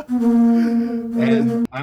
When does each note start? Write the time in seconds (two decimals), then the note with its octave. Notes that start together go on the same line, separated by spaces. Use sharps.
0.09 B3
0.20 A#3
1.11 A#3
1.48 A#3